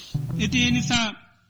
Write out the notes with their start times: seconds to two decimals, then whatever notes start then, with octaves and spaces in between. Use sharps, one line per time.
0.14 B2 D3
0.29 D3
0.33 E3
0.39 E2
0.51 D3 F#3
0.64 B2
0.70 D3 F#3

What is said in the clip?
ඇති ඒ නිසා